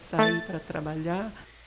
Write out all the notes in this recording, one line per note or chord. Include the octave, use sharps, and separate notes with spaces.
A3 A6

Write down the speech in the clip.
sair para trabalhar.